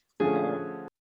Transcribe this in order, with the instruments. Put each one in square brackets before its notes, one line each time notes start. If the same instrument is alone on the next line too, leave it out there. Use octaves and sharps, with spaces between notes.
[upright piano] D3 F3 A3 C#4 [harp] G#4